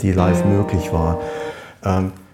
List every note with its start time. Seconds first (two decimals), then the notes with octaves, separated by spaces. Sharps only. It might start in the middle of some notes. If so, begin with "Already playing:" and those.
0.18 D#3 F3
0.55 D4
0.94 D#3
1.32 D4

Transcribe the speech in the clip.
sie live möglich war. Ähm,